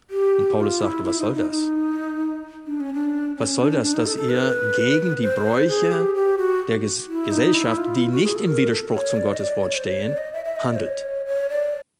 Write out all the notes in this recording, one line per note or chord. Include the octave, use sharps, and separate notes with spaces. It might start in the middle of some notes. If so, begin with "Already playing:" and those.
G4
F4
E4
E4
D#4
D#4
D#4
D4
C#4
D4
C#4
D4
D4
D#4
A4
A4
B4
C5
G#4
G4
G4
F#4
E4
D#4
E4
F4
E4
F4
F#4
G#4
A4
A#4
A4
C#5
D5
D#5
D5
C#5
C5
C#5
D5
D#5
E5
E5
D#5
D5
C5
C#5
C#5
D5